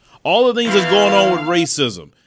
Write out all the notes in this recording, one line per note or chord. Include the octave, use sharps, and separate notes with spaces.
E2 E3 F5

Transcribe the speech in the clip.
all the things that's going on with racism.